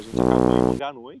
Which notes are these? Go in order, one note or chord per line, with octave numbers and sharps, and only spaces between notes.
B1